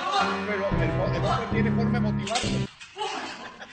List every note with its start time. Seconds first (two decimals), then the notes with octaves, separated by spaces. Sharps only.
0.20 F#2 G3 D#7
0.71 F1 B1 E3
1.51 C#2 G#2
2.43 C2 A2 G3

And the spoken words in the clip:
Pero el, el otro tiene forma de motivarte.